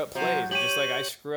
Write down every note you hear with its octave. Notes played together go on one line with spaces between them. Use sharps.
C3 F#3 F#4
G4 C#5 D#7 F#7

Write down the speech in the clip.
up plays, and just like I screw